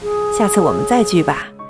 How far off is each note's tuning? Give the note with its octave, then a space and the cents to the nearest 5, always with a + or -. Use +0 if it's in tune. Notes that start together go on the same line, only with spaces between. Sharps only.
G#4 +10